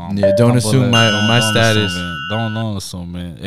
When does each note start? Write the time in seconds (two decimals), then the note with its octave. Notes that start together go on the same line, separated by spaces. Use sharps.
0.23 D5
0.93 E6 F#6 F7